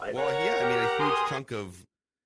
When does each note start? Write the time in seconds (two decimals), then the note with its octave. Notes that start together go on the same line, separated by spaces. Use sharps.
0.17 A#4 C#5 F#5 A#5
0.60 G4
0.99 G#4 C6 D#6